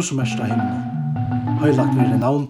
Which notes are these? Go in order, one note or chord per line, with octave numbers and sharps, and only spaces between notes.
B2 A3
A3
B3
A#3
B3
D#3
D3
A2 B3
G#2
A2 A#2 B3
A#2 D4
D#4
B2
D4
C3 C#4
C4
B3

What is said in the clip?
som erst av himnon, høylagt være navn